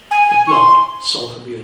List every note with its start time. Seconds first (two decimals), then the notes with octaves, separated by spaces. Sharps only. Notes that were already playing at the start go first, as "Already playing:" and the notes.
0.11 G#5
0.29 G#5
0.47 C#6
0.52 C6